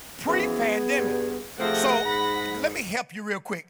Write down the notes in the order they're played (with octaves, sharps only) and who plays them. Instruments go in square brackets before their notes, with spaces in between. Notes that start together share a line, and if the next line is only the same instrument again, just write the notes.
[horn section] F#2 E3 F3 [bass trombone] B3 [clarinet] G#4
[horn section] G2
[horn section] C3 F3 C4 [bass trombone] A3 [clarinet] G#4 [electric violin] F#5 A#6
[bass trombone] G#2 [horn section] B5